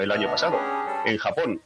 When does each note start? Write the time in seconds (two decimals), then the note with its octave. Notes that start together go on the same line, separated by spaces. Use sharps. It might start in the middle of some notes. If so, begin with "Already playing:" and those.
0.12 B2 D#5 E5 F6
0.23 D2 B3 D4
0.36 D4 B4
0.51 C#4 G4 G#4
0.86 G3 A4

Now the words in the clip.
El año pasado, en Japón.